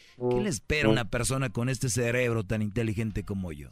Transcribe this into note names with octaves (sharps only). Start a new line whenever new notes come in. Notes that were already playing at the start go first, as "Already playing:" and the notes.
B2
A2